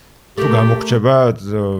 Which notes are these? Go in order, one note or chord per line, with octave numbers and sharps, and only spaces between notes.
A3 G4 A#4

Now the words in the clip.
თუ გამოგვრჩება